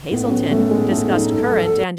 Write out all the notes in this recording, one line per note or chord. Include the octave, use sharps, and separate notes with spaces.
A2 B3
C#4
F#3 B3
F#3 A3
A3
A2 G#3
A2 A3
F#3 D#4
G#2 A4
A4
F#3
A4